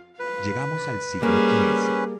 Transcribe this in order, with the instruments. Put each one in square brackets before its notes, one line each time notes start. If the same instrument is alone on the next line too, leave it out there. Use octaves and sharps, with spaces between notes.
[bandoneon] B4
[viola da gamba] G3 G#4 [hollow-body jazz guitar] A#3 [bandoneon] C#4 B4